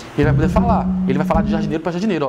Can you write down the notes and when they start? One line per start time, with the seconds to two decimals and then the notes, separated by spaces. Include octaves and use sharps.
0.23 C#3
0.29 E3
0.43 F#3
0.56 F#3
0.69 F#3
1.34 G#3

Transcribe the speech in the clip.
Ele vai poder falar. Ele vai falar de jardineiro para jardineiro.